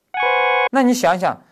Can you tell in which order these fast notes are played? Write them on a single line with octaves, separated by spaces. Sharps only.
F#5 G#5 C#6 B4 C5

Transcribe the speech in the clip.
那你想想。